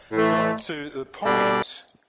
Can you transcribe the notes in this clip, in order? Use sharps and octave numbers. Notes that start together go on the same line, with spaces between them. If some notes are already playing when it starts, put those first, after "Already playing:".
A2 E3 A3
B2 G3 D4 A4 D5